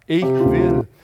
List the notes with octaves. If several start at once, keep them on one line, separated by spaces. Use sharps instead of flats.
C3 G4
F4
D2
F4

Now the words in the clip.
Ich will